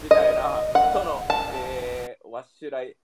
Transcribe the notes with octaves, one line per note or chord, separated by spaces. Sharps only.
D#5
F#5
A5